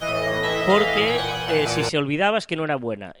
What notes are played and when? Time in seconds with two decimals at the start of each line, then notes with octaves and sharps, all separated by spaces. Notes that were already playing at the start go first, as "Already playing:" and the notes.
Already playing: E3 D#5
0.09 A2
0.26 A2
0.43 E3 E5
0.61 A2
0.70 F5
0.79 E3
0.96 A#2 G#5
1.08 G5
1.13 A#2
1.18 F#5
1.30 A#2 G5
1.48 A#2 A5
1.66 A#2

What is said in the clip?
Mm. Porque eh, si se olvidaba es que no era buena.